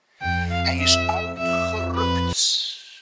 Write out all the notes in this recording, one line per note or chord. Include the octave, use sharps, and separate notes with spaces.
F2 G5
F5
E5
F2 E5
B4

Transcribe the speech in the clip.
Hij is uitgerukt